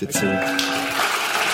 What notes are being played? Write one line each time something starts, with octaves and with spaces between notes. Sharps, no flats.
C#4 B4 E5 G5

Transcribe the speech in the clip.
dazu.